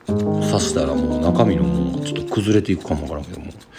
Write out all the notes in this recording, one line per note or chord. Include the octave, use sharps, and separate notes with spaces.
G#2
D#3
G#3
D#2
C4
B3
D#4
F3
B4
F3
C4
D3
F4